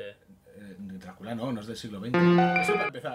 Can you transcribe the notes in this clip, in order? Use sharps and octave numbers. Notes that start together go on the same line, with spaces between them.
F3
F#5
D7
G#4